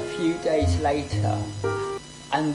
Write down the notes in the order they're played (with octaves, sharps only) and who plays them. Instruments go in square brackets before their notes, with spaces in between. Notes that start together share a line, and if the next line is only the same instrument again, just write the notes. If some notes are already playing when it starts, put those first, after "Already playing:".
Already playing: [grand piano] F4 G#4
[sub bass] F2
G#2
[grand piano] G4 A#4